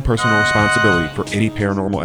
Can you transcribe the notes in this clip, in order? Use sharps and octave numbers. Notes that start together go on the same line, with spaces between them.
C5 D#5 F#5